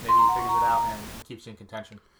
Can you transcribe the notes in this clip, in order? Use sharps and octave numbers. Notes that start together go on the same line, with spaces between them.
C6
A#5
F#5
C#6
A#5